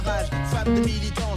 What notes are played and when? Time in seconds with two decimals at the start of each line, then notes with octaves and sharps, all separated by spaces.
0.07 D#5
0.32 C#3
0.66 A#3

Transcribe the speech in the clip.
rage. Femme de militants